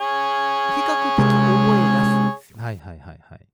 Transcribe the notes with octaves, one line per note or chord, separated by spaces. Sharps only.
G#4 C#5
C3 G#3